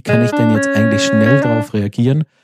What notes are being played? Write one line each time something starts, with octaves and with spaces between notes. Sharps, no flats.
G#3
D4
C#4
C#4
D4